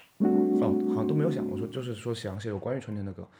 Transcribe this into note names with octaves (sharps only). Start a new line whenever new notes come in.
G3 A3 C4 D4 F#4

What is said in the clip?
哦，好像都没有想，我说就是说想写有关于春天的歌，